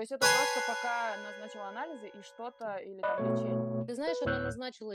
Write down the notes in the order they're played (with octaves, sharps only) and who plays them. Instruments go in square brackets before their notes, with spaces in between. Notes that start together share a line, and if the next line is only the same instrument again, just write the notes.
[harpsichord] B4 C#5 G#5 A5 C6
[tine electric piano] D5 D#5 B5 F#6
B2 A3 C#5
B4
D2 A2 C#5 E6 F#6 G6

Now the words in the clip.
есть это просто пока назначил анализы и что-то, или там лечение? Ты знаешь, она назначила